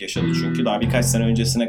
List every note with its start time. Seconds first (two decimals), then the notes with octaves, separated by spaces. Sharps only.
0.16 B2 E3
0.82 F1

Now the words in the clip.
yaşadı çünkü daha birkaç sene öncesine